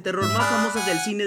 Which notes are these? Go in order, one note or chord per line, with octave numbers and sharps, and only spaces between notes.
G#2 E5
D4 G#4 D5 B5 F6 F#6
F#5 G#5